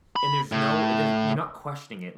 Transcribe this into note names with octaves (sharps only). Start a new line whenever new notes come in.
B5
A2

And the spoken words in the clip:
and there's no it doesn't you're not questioning it.